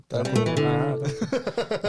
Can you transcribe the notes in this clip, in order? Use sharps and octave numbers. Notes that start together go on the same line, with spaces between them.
G3
A3
E3
D3